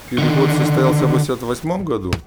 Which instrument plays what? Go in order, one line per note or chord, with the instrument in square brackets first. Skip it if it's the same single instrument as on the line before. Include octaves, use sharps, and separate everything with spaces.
[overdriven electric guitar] D3 D#3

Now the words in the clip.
Переход состоялся в 1988 году.